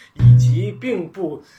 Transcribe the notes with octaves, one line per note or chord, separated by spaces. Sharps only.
B2